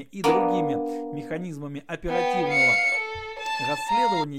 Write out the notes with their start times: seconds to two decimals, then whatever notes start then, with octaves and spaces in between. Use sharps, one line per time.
0.24 A#3 B3 D4
2.09 B3 G5
2.48 F5 C#7
2.95 A4
3.39 A5
3.88 F5 A#5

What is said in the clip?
и другими механизмами оперативного расследования,